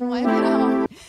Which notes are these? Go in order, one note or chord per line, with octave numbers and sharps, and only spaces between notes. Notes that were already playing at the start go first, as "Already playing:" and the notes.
Already playing: B3
A3 C4 E4 G4